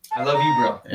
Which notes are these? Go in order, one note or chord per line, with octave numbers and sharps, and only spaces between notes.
A5
F5
C#5
A#5